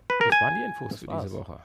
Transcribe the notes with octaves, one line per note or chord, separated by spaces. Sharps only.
B4
A#4
G#5